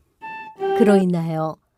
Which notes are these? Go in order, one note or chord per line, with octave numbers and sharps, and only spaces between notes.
A5
G4 G5